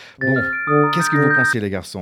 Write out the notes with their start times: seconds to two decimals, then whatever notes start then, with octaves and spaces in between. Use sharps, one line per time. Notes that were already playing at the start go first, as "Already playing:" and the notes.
0.21 C3 A6
0.36 F6
0.53 D7
0.67 D3 D#6
0.83 A#5
1.00 G6
1.14 D3 A#6
1.30 G6